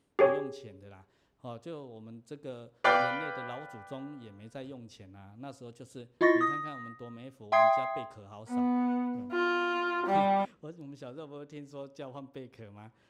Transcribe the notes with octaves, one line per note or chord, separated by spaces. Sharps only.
G4 G#4 C#5
B4 D5 F5 G5
E4 F4 D#5 C#6 A6 A#6
D#6 A#6
E5 G5 C6 D#6 G#6 C7
B3
F4
G3